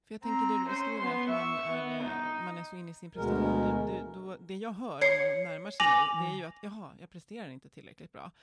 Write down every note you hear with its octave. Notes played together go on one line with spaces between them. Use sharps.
C4 A#5
C#4 C5
B3 C6
E5 C#6
B3
D#4
D2 B2 G#3 A#4
C#5 C7 C#7
G#5 D6 A#6 F7 F#7